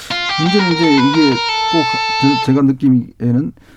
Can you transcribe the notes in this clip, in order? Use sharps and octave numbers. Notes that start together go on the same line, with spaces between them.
F4
G4
G4
A#4
A#4
A4
B4
A#4
A#4
A4